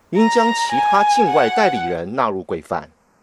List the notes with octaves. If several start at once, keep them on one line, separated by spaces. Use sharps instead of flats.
A#5
G#5
F#5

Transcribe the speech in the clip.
应将其他境外代理人纳入规范。